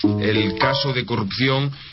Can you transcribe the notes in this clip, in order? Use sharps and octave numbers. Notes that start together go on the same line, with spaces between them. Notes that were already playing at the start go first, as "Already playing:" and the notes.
G#2
E4 A4
C#5 D5 A#5 B5 D6 F#6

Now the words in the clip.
el caso de corrupción